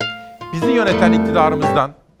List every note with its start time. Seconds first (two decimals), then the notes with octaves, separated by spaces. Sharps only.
0.01 F5
0.41 F4
0.62 A#3 E4
0.88 F2 G3 A3
1.62 G2 G4 A4 C#5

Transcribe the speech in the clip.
bizi yöneten iktidarımızdan,